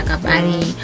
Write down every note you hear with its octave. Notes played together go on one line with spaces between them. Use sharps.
D#3 F3